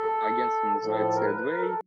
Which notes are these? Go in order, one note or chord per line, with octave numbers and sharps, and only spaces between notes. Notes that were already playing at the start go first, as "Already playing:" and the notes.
Already playing: A4
A2 F3 A4
A4
A#4
B4
B4
A#4
A4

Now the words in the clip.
Агентство называется Edway.